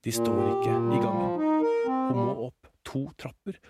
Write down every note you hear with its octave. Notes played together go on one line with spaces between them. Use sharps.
A#2
G4
A#2
G3
F3
D#4
A#4
C4
G3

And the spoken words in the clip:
De står ikke i gangen. Hun må opp to trapper.